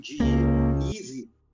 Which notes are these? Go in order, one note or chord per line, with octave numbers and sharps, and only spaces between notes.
C#2 A#3